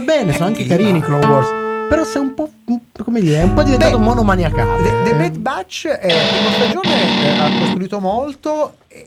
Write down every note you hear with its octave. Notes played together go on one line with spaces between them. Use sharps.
D4
D5
A4
A3
F1 G#2 F#4
A#4
G3 G#3 A4 B4 D5 E5
F#3 G3 A#3 D4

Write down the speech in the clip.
bene, sono Eh, anche carini i male. Clone Wars. Però sei un po'. come dire, è un po' diventato Beh, monomaniacale. The, The Eh, Bad Batch, eh, prima stagione, eh, ha costruito molto.